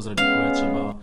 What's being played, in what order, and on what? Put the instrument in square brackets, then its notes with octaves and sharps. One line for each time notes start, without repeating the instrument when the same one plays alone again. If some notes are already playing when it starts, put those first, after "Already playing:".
[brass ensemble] G#3 B3 C#4 [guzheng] F5